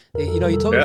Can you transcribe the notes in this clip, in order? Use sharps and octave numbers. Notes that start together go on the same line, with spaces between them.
F2 A#4
A4
C3 D#3 G3
A4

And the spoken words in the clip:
They, you know, you told Yeah.